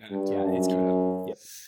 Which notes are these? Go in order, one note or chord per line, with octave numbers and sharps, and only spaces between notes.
G2
F#2